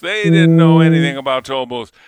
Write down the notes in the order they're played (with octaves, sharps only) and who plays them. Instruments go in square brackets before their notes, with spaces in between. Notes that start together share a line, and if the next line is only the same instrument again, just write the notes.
[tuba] E3